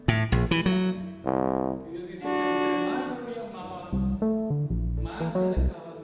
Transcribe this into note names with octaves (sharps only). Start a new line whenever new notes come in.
A2
A#1
E3
F#3
C2
D4 F#4
C2
A3
D3
A#1
E3
F#3
C2